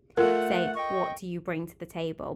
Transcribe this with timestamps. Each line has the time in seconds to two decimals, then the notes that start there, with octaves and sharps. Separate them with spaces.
0.17 A3 F4 A4 A#4 F#5
0.75 D#5 G5 C#6